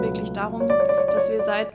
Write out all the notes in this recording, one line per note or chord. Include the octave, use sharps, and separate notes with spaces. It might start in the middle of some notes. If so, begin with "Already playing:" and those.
Already playing: C#2 B2 F#3 A3 B4
C#5
D5
C#5
D5
C#5
D5
C#5
D5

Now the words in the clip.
wirklich darum, dass wir seit